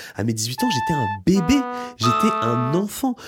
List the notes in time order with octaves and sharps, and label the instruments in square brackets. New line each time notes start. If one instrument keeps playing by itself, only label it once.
[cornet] A5
B3
[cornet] A3 [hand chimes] D#6 E6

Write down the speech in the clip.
À mes 18 ans, j'étais un bébé. J'étais un enfant.